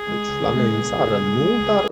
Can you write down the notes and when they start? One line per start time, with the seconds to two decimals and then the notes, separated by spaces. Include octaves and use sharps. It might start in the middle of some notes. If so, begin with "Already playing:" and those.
Already playing: G#4
0.08 G#3
0.28 C#2
0.46 C#2
0.66 G#3
0.83 B2
1.03 C#2
1.22 G#3
1.40 G#3
1.60 C#2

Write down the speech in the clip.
Deci la noi uh-huh. în mhm. țară nu, dar